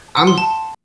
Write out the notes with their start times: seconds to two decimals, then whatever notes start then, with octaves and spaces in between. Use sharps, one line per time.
0.17 F#5
0.27 C6
0.38 A5